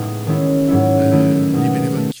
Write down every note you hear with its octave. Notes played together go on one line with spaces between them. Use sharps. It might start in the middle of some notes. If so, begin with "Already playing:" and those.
Already playing: A2 G#3 B3 D#4
D#3 G#3 C#4 E4
G#2 F#3 C#4 E4
D#3 A3 E4
B2 G#3 D#4
A3